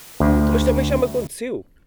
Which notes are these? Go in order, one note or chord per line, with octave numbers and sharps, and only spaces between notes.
D2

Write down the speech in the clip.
No Mas também já me aconteceu.